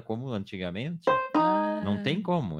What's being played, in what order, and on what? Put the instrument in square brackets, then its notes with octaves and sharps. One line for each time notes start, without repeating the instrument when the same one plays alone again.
[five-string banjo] C5
D#4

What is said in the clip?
como antigamente. Ah. Não tem como.